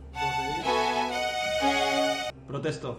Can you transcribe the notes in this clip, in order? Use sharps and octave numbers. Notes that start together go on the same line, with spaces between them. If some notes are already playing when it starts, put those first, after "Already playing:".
F#5 A5
B3 F#4 A4 E5 G#5
D#5 F#5
C#4 G#4